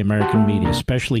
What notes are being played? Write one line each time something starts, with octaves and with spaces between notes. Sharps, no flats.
F#4 G4 F#5 A5 C6 F#6
A3 A4
C2 G2 A#3 D4 A#5